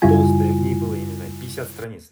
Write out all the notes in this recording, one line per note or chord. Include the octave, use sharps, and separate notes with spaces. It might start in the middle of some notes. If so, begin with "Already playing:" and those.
F#2 C#3 G3 E4 F4 G#5